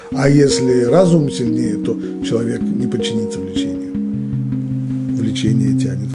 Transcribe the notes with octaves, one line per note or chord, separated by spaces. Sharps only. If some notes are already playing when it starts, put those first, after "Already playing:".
Already playing: A#4
C4
C4
A#4
C4
A#4
F#3
C4
D#4
F#3
C#4
F#4
C#4
F#4
G#3
F#4
A#4
A#4
C#4
C#4
C#4
G#3
C3
C3
C4
C3
C4
C4
C3
C3
C4
C4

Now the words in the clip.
А если разум сильнее, то человек не подчинится влечению. Влечение тянет